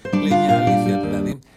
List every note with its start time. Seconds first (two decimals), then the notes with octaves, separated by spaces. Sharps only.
0.05 C5
0.13 G3 D4 D5
0.30 D4 F4 F5
0.48 A#2 F4 F5
0.67 G3 D4 D5
0.86 G3
1.03 D#2